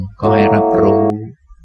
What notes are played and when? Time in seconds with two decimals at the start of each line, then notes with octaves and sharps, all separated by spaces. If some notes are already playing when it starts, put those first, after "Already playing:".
0.23 A2 F#3 A#3
0.74 A2 F#3 A#3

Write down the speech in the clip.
ก็ให้รับรู้